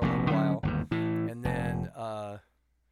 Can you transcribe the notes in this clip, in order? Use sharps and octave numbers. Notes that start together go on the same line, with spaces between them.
F1 A#1 A2 C3
D3 F#3 C#4
G1 D#2 G#2
A2 E3
F1